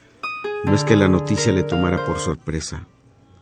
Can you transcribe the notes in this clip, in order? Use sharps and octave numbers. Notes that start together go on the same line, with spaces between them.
D#6
G#4
D3
G#4
A#4
F5
C5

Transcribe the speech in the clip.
No es que la noticia le tomara por sorpresa,